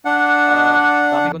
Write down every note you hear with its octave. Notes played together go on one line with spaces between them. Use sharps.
D4 F#5